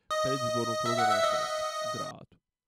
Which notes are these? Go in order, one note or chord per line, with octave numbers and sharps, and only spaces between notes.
D#5
E5
F#5
E5
D#5